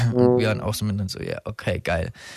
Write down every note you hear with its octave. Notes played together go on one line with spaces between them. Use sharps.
B2